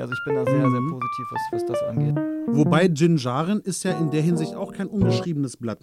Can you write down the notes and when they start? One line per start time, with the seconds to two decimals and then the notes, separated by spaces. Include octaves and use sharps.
0.12 F6
0.30 A4
0.47 C5
0.65 C#6
1.02 D6
1.36 A5
1.53 F4
1.74 D5
1.97 D3
2.16 D#4
2.48 A#3
2.66 F3
3.88 D#3 A3 F#4
4.32 G3 A#3
5.01 A#2 F#3 G#3 B4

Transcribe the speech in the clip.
Also ich bin da sehr, sehr Mhm. positiv, was, was das angeht. Wobei Din Djarin ist ja in der Hinsicht auch kein ungeschriebenes Blatt.